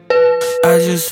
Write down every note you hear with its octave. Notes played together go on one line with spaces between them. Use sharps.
B4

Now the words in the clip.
I just